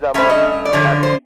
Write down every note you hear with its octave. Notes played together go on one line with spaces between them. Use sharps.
G2 E3 A3 C#4 E5
D#5
D5
F#2 D3 F3 C#5
C5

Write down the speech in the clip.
زمان تصویب